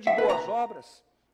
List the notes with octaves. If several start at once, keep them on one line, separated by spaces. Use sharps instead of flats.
E5
B4
A#5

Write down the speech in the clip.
de boas obras.